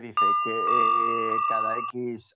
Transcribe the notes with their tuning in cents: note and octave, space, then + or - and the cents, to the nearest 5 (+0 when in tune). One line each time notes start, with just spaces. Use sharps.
D6 +40
D6 -30
D6 -5